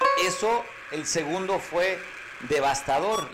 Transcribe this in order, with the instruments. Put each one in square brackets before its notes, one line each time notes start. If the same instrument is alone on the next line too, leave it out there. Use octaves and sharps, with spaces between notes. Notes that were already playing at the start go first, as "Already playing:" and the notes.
[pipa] C5 C#5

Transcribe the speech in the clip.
Eso, el segundo fue devastador.